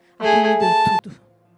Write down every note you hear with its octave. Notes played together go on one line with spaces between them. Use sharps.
A3 G#4
A5